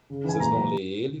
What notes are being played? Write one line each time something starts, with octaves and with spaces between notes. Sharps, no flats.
C#3
E3 G#5
A#2 A#5
F#3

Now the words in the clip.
Vocês vão ler ele.